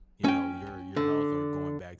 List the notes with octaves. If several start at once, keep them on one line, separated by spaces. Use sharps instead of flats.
C#4 G5
D3